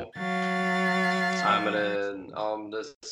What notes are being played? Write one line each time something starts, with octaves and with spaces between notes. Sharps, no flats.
F#3 F5 A6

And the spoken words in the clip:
ja. Nej, men det, ja, det,